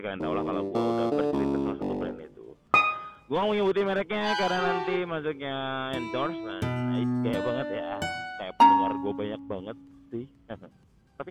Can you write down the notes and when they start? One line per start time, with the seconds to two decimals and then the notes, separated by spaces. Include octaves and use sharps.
0.19 D#2
0.52 G2
0.74 A#2
1.11 D3
1.33 C#2
1.81 G1
2.74 D#6
4.22 G#5 B5 F#6 G6
4.58 F#4 G4 A5
5.93 E4
6.62 B2
7.33 D4
8.02 F#5
8.60 C#4 A#5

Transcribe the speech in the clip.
kalian tahu lah kalau gua udah bercerita salah satu brand itu. Gua mau nyebutin mereknya karena nanti masuknya endorsement. Ais gaya banget ya. Kayak pendengar gua banyak banget sih. Tapi